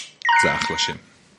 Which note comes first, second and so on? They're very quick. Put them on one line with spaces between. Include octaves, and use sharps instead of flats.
A#6 A#5 F#6 C7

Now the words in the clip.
זה אחלה שם.